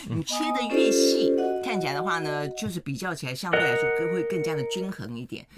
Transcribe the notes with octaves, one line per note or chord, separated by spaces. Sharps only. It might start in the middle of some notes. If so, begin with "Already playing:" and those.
B3 D#5 G#5 D#6
C#4 F4 G4 A4 C5 D5
F#4 D#5 F#5
A#4 D#5 F#5 F#6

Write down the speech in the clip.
你切的越细。看起来的话呢，就是比较起来相对来说更会更加的均衡一点。